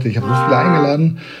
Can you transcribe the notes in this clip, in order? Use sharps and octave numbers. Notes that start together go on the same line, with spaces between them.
A#3 C4 G4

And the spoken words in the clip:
habe, ich habe so viele eingeladen,